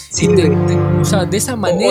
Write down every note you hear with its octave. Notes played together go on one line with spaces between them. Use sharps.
G2 D3 F3